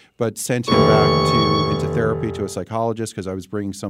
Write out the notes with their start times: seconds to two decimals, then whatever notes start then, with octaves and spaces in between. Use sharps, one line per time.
0.68 F1 D#2 D3 E3 A3 C#6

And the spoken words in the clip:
but sent him back to into therapy to a psychologist because I was bringing so